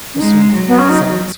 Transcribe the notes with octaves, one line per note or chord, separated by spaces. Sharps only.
C#4
G#3 D#4
F#3
B3
C#4
D#4